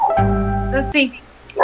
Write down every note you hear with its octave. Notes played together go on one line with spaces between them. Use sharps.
E5
G#1 G#2 G3 G5